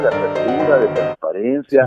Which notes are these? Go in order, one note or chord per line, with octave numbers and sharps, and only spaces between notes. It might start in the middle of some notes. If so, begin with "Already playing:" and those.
Already playing: D#3 A4 C5
G2 A#4 D5
F#3 C5 D#5
F#5
G1 C5 D#5
D#3
C5 D#5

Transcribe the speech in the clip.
de apertura, de transparencia,